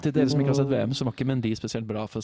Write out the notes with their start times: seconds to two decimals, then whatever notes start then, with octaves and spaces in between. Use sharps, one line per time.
0.15 C3
0.29 D3
0.38 C#3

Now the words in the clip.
Til dere som ikke har sett VM, så var ikke Mendy spesielt bra for.